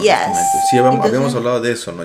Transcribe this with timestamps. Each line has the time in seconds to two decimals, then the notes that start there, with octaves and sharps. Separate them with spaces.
0.22 A5
0.29 G5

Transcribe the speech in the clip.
Yes. Sí, habíamos, Entonces- habíamos hablado de eso, ¿no?